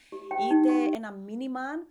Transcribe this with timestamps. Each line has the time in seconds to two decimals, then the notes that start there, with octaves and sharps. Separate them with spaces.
0.12 G4
0.31 G4 G5
0.51 D#4
0.69 G4